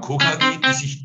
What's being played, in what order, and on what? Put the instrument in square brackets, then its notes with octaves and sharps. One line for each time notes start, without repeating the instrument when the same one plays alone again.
[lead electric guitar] C#4
C4
C4